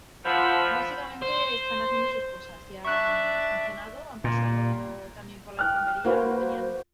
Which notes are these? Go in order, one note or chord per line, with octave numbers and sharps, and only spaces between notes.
F3 F#5 B5 E6
C5
D4 E5 C#6 F#6
A#2
G5 F6 F#6
A#3 F#4 B4 C5